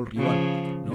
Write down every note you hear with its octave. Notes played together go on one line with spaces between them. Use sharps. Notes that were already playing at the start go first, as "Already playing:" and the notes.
C#3 F3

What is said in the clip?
el rival, ¿no?